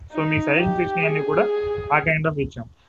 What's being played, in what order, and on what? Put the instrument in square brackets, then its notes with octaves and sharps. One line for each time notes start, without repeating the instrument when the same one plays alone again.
[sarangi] D#4
G4
G#4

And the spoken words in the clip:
సో మీ సజెషన్స్ ఇచ్చినవన్నీ కూడా ఆ కైండ్ ఆఫ్ ఇచ్చాం.